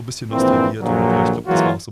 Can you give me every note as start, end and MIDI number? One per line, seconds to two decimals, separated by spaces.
0.32 0.67 34
0.32 0.67 46
0.32 0.67 52
0.32 0.67 60
0.82 1.34 34
0.82 1.34 46
0.82 1.34 50
0.82 1.34 53
0.82 1.34 54
1.48 1.70 52
1.48 1.70 54
1.48 1.70 56
1.48 1.70 58
1.48 1.70 65
1.48 1.70 66